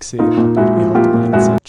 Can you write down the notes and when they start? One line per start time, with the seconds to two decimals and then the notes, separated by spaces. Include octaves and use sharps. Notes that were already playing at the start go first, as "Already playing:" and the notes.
0.19 A#2 D#4 F4
0.37 A#2
0.57 G#3 E4 F#4
0.76 F3
0.95 A#2 F4 G4
1.14 A#2
1.33 G#3 E4 F#4